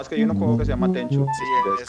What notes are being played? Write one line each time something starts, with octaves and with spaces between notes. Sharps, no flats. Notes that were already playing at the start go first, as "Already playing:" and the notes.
A3
G2
A#2
G1
F#3
D#4
C#3
A5
B5
D6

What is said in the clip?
es que hay un juego que se llama Tenchu. Sí, es, es,